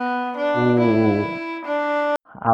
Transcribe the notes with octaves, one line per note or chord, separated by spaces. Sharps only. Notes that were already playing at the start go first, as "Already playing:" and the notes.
Already playing: B3
D4
E4
D4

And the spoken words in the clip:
o a